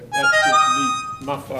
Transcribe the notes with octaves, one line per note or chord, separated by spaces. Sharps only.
G#5
F6
D#5
G5
D#6